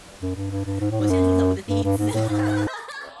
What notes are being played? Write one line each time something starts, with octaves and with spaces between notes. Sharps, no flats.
F#2
G2
G2
G2
G#2
A2
G#2
F#2
G2
G2
G#2
A2
G#2